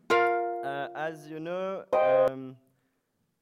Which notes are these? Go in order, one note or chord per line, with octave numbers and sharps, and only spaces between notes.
F4 A#4 F5
C5 D#5 G5